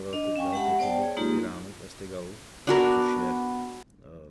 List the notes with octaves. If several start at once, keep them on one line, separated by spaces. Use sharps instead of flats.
D4 D#5
C#4 F5 G5 G#5 C#6
G#3 G4 E5 F#5 A5 B5
B3 C5 D5 G5 A5
G#4 C#5 D5
G#3 A#3 D#4 F4 G4
B3 D4 F#4 A#4